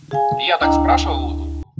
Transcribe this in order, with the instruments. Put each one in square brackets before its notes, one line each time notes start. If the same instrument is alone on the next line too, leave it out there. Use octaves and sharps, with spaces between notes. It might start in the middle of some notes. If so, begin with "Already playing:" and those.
[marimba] G#4 F5 G#5
D2 D4 E4 D#5 G5 A#5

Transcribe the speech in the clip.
я так спрашивал,